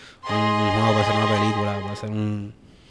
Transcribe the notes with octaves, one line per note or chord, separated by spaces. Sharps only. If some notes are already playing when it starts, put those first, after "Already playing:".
G#4 D#5 C6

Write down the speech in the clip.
un, un juego, puede ser una película, puede ser un,